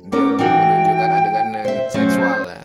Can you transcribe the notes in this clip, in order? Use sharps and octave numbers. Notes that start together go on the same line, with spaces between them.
B3 C#4 A#4 D6
E3 D#4 F#4 G5
C5 E5
F#3 A3 C#4 C5